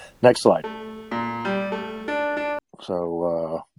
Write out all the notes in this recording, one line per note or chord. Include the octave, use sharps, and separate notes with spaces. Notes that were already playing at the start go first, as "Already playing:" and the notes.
A3
A#2
G3
A3
D4
D4